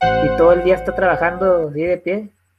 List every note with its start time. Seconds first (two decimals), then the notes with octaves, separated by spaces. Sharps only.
0.01 A1 C5 F#5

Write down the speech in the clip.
y todo el día está trabajando de pie,